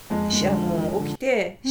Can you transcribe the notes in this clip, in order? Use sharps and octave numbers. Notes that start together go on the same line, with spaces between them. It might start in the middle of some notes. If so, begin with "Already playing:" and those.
F2 G#3
G#3
D3
F3
D3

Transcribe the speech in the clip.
う、しあの起きてうん。